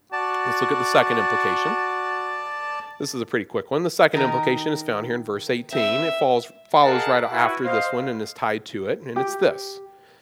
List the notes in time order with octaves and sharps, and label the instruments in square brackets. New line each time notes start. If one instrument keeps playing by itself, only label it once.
[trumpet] F#4 [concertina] D5 A5
[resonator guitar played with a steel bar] D#3 D#4 A#4
[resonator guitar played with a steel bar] C4 [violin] E5
[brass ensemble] G#4 A#4 D#5 F5 F#5 A5
E4 F#4 B4
C5 D#5 F5
[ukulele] G4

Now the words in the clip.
let's look at the second implication. This is a pretty quick one. The second implication is found here in verse 18. It follows, follows right after this one and is tied to it, and it's this